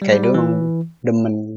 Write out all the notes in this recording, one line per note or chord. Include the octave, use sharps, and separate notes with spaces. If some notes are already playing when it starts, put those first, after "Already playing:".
G3
G3
G3
E3